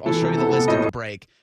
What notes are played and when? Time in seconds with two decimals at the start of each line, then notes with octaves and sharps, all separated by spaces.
0.06 E3 A4
0.21 C3
0.36 B3 A4
0.52 C3 A4
0.68 A2 D#5